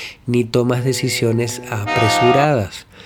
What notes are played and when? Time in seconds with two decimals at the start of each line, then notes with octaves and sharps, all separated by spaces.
0.50 B2
1.87 F3 D#4 G4 F5 F#5